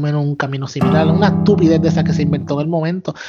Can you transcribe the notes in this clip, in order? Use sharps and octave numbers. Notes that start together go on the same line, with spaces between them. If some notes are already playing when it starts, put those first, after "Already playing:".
E2 G2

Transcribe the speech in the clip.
menos en un camino similar, una estupidez de esa que se inventó en el momento,